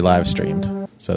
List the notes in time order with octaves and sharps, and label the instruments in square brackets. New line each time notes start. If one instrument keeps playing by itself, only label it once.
[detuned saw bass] G3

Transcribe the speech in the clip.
live streamed. So